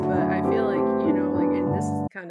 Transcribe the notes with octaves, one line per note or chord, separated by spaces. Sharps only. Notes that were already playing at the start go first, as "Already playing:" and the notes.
Already playing: F#2 D3 F#3 A3 E4
F#2 D3 F#3 A3 E4
E3 A3 C4 G4
E3 A3 C4 G4
F#2 E3 B3 D4
F#2 E3 B3 D4
G2 D3 A3